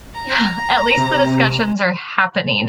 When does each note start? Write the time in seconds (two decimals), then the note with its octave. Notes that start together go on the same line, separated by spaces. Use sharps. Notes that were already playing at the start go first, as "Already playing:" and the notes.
0.14 A#5
0.97 C3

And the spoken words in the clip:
Yeah, at least the discussions are happening.